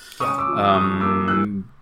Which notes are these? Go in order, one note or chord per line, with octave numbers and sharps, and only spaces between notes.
C#3 C#6 D#6
D6 E6
F3
D6 E6
F2 C#6 D#6
A#3 D6 E6
E3 E6 F#6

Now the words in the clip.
Chiaro. Um,